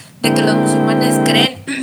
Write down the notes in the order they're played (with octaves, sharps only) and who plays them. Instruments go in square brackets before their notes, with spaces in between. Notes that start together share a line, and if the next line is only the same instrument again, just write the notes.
[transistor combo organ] D3 G#3 A#3 C4 E4 G5